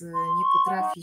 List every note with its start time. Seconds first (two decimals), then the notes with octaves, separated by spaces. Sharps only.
0.14 C6
0.42 C#6
0.66 F#5
0.79 D#4